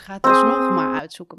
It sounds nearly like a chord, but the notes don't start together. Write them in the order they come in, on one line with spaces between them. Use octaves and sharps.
C4 C5 G#4